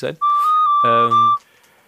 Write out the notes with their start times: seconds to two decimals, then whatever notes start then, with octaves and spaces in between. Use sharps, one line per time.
0.22 D6
0.44 D#6
0.66 D6
1.11 D6